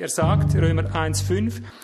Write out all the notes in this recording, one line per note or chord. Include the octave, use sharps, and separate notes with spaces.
D2 G2 D3 F3
G1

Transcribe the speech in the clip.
Er sagt, Römer 1,5,